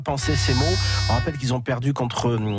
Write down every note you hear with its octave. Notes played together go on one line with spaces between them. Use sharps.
C2 G2 F#4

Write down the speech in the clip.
pensé ses mots On rappelle qu'ils ont perdu contre,